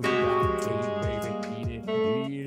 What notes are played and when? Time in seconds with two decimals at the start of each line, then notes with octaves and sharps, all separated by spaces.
0.04 G#3 F#4 G4
1.88 A3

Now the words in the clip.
he gotta hate, baby. Eat it, eat